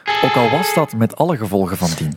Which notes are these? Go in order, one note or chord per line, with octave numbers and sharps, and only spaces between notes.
G#4 A4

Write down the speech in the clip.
Ook al was dat met alle gevolgen van dien.